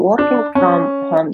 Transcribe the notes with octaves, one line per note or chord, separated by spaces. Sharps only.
D4
C#4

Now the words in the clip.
working from home